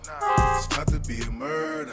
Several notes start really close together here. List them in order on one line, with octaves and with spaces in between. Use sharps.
G#4 G4 C5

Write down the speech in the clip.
Nah, it's about to be a murder.